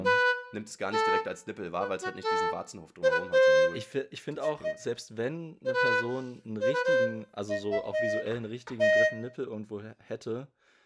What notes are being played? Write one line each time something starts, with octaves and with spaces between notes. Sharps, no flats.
B4
A4
B4
F#4
A4
C5
B4
C5
D#5
D#5
C5
B4
C5
B4
C5
D#5
E5
D#5
D#5